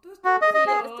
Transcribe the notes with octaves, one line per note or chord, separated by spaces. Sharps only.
F#4
D#5
D#5
G#4